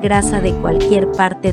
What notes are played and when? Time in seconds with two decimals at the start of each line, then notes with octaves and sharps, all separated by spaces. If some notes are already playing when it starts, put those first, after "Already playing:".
0.22 D2
0.67 C3